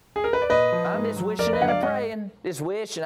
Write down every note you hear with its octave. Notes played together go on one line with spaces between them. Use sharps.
G#4
A#4
B4
D5
A#2 B4 D#5
F3
G#2
F#3
F2 A#4 D5
B4 D#5
D3 F#3 F#5
D5 F5
G#2 D#5 F#5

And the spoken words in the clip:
I'm just wishing and praying, just wishing.